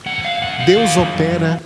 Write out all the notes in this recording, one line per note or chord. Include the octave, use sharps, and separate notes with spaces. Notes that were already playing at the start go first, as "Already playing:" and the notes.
D#3 F#5
F#2 F5
F#2 F#5
D#3 F5
D#3
F#2
F#2
F#2